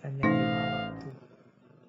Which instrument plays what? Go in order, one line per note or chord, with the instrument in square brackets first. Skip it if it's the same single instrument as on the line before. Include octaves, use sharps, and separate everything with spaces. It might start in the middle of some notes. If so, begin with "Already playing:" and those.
[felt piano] A1 C5 A#6 [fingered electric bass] A3 [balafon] D#4 [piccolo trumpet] F5